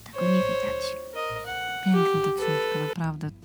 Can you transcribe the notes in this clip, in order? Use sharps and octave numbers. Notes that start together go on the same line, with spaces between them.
C5 C#5
A#4 D#5
F#5
G4
A4 B4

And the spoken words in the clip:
tego nie widać. Piękna ta książka, naprawdę.